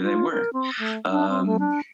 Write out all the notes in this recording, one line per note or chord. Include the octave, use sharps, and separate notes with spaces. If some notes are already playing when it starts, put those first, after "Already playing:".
F4
A#4
C4
A3
D4
C4
A3
D4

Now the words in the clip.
they work. Um,